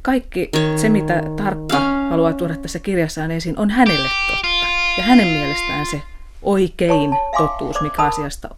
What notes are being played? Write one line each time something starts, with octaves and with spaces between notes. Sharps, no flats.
D#3 C#5
C#4 F5
G4
F4
C#5 A5 C#6
A5
E5 F5 G#5 C6 D6
C5 D5 D6
A#4 A5 B5 D#6